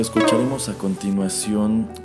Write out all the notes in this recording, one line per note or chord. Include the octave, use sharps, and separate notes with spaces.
D#4 E4 C5 C#5